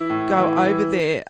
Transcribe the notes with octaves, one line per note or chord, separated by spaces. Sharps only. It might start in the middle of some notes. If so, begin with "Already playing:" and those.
Already playing: E3 E4
A2
E3
E3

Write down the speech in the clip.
go over there.